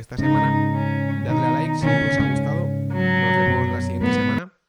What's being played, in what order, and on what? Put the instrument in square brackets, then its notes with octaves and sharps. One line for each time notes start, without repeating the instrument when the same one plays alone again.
[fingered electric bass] G#2 C#3 [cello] D#4
[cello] C#4
[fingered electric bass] B2 D#3 [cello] D#4
[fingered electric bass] B2 D#3 [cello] C#4
[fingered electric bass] G#2 C#3
G#2 C#3
[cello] F#3
[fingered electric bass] F#2 B2
[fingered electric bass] G#2 [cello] B3